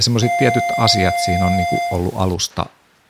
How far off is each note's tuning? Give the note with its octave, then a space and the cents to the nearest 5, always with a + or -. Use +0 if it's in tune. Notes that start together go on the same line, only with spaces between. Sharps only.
F5 -5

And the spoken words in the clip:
semmoiset tietyt asiat siinä on niin kuin ollut alusta